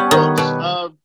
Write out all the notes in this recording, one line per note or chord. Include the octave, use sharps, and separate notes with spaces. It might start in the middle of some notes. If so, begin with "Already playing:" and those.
Already playing: G3 B3 G4 C#5
D#3
B2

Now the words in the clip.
Brooks, uh,